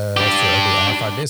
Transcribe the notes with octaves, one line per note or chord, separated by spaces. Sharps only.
D4 G4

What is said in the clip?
før de er ferdig.